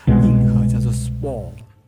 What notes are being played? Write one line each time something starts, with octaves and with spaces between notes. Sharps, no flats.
C2 B2 G#3